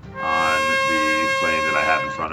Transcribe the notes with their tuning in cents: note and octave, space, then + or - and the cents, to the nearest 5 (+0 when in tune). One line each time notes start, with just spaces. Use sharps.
C5 +45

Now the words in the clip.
on the flame that I have in front